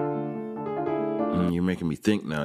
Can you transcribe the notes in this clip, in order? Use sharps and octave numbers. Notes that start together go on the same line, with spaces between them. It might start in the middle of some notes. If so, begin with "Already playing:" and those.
Already playing: D3 F4 A4
A3
A3
D3 A4
G#4
D3 F4
E4 G#4
A3
A3 D4 F4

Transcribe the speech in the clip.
mm, you're making me think now.